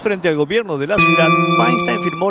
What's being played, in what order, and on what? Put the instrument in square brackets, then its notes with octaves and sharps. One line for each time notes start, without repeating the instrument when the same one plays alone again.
[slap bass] E3 [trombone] F3 [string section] D6 [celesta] D#7